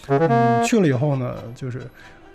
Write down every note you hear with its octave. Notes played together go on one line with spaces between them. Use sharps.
C#3
E3
A#3